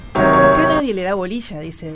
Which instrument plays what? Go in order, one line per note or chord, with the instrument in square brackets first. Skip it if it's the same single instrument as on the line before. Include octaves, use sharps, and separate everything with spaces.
[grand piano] C3 D#3 F#3 C#5
C#5
C#5